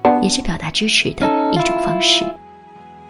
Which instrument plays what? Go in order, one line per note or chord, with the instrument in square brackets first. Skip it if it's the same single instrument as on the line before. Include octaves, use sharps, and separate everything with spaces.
[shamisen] B3 D4
[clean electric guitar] C#4 D#4 A4
E4 F4